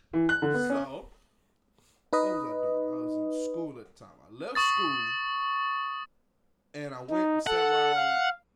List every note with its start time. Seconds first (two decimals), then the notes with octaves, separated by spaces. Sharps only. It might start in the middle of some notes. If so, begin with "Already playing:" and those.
0.13 E3
0.29 F#6
0.42 D3
0.54 B3
0.70 C#4
2.13 D#4 B4 D#5
4.55 C#6 D#6 A6
7.11 D#4
7.47 A4 F#5
7.96 F5